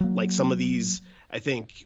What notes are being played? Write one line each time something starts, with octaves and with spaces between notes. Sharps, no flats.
F#3 A#3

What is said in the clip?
Like some of these, I think.